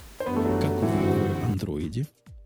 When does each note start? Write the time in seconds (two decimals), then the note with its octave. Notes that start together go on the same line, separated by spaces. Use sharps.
0.20 C5
0.26 F#2 E3 G3 B3 D4 B4
0.36 A3 A4
0.45 F#3 F#4
0.82 F#2 D3 E3 G3 C4 E4 F#4